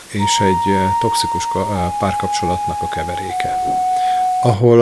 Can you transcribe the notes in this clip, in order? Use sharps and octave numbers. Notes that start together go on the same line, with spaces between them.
A#5
G#5
F#5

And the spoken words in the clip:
és egy eh, toxikus eh, párkapcsolatnak a keveréke, ahol